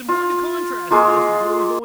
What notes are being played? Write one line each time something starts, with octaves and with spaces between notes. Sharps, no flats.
F4
G#3 A#3 F4